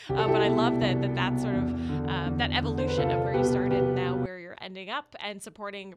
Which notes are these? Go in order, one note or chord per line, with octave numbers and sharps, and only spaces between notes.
C2 G4
A4
E4 G4
B2
C2
B2
E2
D3
E2
D3
C5
B4
C2 F4 A4
B2 G4 B4
C2 G4 B4
B2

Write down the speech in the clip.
Um, but I love that that that sort of uh, that evolution of where you started and now where you're ending up, and supporting